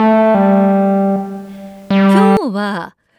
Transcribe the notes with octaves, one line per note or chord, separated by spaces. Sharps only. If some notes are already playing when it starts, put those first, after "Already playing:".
Already playing: A3
G3
G3